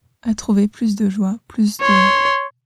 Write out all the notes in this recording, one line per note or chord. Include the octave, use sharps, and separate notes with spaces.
C#5 C6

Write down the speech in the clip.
à trouver plus de joie, plus de